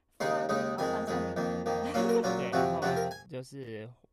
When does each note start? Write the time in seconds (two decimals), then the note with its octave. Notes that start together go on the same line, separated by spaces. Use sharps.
0.20 D#2 C#3 G#3 D#4 C6
0.49 D#2 C#3 G#3 D#4
0.78 F2 D#3 G#3 G#5
1.07 F2 D#3 G#3
1.36 F2 D#3 A#3
1.66 F2 D#3 A#3
1.94 A#2 F#3 A#3 C#4 F5
2.09 A#4
2.23 A#2 F#3 A#3 C#4 F4
2.52 F2 C3 F3 C4 F#4
2.82 F2 C3 F3 C4 F#4
2.97 A#4
3.11 G#5